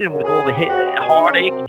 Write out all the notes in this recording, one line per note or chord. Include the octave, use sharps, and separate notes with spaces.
F#2
C#3 G#4
E2
F3 G4
C#3 F#4
G#3 G4
B2 G#4
C#3 D#4
C#4
F#2 C4
C3 C4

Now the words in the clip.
and with all the heartache and